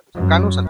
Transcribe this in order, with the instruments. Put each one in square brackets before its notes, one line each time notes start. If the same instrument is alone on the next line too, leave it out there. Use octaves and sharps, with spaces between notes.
[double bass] F#2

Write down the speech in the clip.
cercanos al